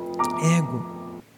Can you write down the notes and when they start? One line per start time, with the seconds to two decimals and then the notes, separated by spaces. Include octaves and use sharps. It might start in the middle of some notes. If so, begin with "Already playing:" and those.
Already playing: F1 F2
0.19 A#5 D6